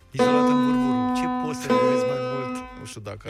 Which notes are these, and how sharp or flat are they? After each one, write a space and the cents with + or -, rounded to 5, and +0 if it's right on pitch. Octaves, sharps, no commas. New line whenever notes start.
B3 +25
B3 +40